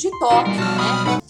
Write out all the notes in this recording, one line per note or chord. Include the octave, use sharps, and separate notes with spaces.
C6
B2 E3 F3 D4
A#2 G3 A#4
B1 F#4 A5 F6
B5 C#6 D#6 F6
G#2 A3 C#4 B4 F#5 B5